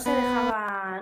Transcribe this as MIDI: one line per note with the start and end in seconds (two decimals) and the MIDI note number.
0.06 0.50 59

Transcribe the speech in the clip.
se dejaba